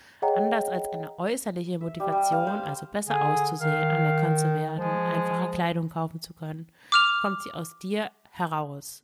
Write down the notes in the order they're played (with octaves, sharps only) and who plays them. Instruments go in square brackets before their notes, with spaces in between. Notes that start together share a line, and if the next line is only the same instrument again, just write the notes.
[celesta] G#4 C#5 D#5 F#5 G5 A#5
[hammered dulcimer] E5
G3
G3
F5
C5
[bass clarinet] D3 [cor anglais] G#4
[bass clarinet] D#3 [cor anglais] F5
[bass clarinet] F3 [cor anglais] G#3
[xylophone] D6 F6 F7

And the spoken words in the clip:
Anders als eine äußerliche Motivation, also besser auszusehen, anerkannt zu werden, einfacher Kleidung kaufen zu können, kommt sie aus dir heraus.